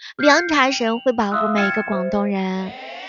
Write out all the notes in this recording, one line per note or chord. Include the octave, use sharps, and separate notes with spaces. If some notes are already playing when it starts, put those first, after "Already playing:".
F6 G6 C7 C#7
G5 F7 F#7
E5 F5 C6 D#6 E6 F#6
G5 F6 G#6 A6 C#7 E7
C5 E5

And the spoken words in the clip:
凉茶神会保护每一个广东人。